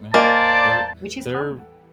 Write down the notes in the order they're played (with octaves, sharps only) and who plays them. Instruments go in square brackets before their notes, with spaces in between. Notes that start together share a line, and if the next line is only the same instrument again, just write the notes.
[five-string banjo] A#3 [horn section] C5 D5 [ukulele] D#5 G#5 [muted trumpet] A5